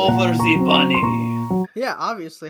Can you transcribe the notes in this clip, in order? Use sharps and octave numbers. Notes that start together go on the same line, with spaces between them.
A#2 F#5 A#5
A#5 C#6
F#3 C4
A#5 C#6
C6
A#2 A#5 C#6
F#3